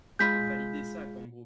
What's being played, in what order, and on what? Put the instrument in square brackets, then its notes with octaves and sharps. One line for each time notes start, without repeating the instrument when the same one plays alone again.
[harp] G#3 F4 B5 [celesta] G6 B6